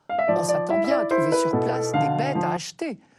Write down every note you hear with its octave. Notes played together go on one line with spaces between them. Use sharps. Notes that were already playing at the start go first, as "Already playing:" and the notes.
F5
E5
F3 D5
D5
E4 E5
E5
D5
E4 C5
B4
B2 A4
A4
D3 F5
F3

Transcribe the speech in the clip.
on s'attend bien à trouver sur place des bêtes à acheter